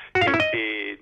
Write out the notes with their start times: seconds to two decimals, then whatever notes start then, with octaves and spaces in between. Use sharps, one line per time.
0.15 F#4
0.21 F5
0.28 C#4
0.34 E4
0.40 D#5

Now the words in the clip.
este,